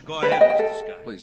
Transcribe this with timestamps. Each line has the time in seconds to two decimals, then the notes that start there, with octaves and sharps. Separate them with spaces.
0.22 B4
0.32 G5
0.41 D#5
0.50 G5
0.59 A4